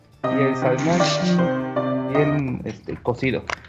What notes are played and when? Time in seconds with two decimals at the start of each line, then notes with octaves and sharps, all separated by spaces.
0.23 C3 D#5
0.62 D#3
1.00 D#3 D5
1.38 C3 C5
1.76 C3 D5
2.15 D#3 D#5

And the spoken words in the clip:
Y el salmón bien este, cocido.